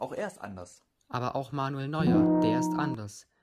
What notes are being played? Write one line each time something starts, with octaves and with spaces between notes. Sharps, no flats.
F3
B3
D#4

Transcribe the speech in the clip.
Auch er ist anders. Aber auch Manuel Neuer, der ist anders.